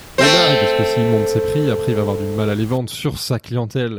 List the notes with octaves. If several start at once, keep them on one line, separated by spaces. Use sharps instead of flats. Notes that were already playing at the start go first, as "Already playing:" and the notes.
A3 C4 C5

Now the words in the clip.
On a Oui, parce que s'il monte ses prix, après il va avoir du mal à les vendre sur sa clientèle.